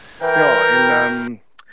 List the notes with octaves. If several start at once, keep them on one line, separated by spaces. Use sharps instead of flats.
E3 A#4 G5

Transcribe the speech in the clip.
Ja, en ehm um,